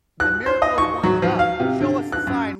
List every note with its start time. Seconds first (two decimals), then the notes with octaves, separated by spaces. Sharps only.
0.20 F#6
0.46 C5
0.62 D#5
0.78 C#6
1.03 F#3
1.22 F3
1.39 F5
1.60 C3
1.81 D3
2.12 F#6
2.27 F#2